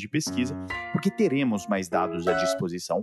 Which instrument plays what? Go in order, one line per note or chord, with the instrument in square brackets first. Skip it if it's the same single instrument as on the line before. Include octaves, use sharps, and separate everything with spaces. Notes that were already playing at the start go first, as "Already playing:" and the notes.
[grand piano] F#2
[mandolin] A#3 F4 [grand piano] B6
[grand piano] E4 G#4
[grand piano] C#4 F#6 [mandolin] E5 F#5